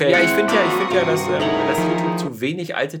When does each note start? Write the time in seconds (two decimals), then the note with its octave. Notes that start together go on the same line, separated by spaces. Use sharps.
0.14 G#3 C4 E4 G#4 F#5
0.48 F#3 G3 A#3 D4 F#4 F5 D#6
0.91 G2 C3 F5
1.40 A3 D#4 E4 G#4 A#4 C#5 F#5
1.78 D#3 F3 D#4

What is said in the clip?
Ich, ja, ich finde ja, ich find ja dass, ähm, dass YouTube zu wenig alte